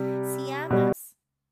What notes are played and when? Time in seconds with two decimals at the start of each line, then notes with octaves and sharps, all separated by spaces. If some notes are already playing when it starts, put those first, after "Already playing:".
Already playing: C3 G3
0.70 B2 G3